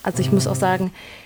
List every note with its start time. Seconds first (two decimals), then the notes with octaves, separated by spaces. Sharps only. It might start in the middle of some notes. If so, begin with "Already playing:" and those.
0.12 G#2 C3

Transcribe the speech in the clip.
Also ich muss auch sagen,